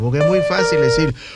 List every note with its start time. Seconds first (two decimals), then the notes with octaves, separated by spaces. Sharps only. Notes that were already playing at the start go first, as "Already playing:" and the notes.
0.21 D5
0.58 A#4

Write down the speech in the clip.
Porque es muy fácil decir,